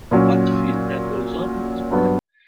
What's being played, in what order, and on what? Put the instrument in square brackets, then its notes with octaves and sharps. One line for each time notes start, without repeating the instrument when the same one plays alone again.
[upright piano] A#2 F#3 C#4
G2 F#3 B3